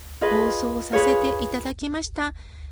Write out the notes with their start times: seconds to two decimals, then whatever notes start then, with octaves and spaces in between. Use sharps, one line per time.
0.21 F4 G#4 B4 D#5
0.92 F4 G#4 B4 C#5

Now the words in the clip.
放送させていただきました。